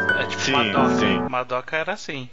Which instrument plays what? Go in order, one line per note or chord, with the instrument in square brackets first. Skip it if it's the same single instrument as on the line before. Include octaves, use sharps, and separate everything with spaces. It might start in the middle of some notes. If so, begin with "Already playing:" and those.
Already playing: [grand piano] G2 F#3 A3 D4 G6
F#6
E2 B2 F#3 A3 E6
D6